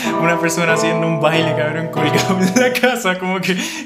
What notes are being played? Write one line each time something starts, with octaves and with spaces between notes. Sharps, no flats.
E3 G3 D#4
E3 A3 C4
B2 A3 D#4
B2 G3 B3 E4